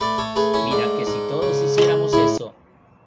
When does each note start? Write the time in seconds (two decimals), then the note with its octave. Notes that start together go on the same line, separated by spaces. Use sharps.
0.01 A3 B4 D5
0.18 A4 C#5
0.36 A3 G#4 B4
0.53 C#4 E4
0.71 G#2 D4
1.07 G#2
1.42 C#3
1.77 G#3
2.13 A2 E4 G#4